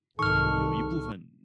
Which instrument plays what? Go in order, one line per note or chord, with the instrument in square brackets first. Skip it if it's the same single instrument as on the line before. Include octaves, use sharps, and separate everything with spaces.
[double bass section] C2 G#2 [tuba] D#3 [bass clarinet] A4 [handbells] C#6 F6